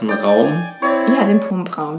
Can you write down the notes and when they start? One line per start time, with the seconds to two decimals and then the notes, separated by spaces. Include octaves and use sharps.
0.09 D5 G5
0.43 G#5
0.82 C4 E4 C#5 D5